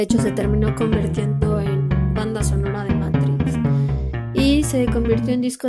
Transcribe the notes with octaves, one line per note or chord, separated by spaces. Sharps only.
A#3
C3
C4
C#2
C3
D#3
D#2 F3
C#3
D#2
C#3
C#2 F#3
C3
C#2
C3
D#2 A#3
C#3 C4
D#2 A#3
C4
A#3
C#3
C2
A#2
C2 A3
A#2
C2 A3
A#3
A#2 A3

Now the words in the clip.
hecho se terminó convirtiendo en banda sonora de Matrix. Y se convirtió en disco